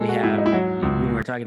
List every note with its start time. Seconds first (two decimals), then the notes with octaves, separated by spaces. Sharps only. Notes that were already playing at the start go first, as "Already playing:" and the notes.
Already playing: G#3 A4
0.09 F#4
0.23 G#2 E4
0.38 D#4
0.46 E4
0.52 F#3 F#4
0.82 C#2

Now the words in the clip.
we have when we're talking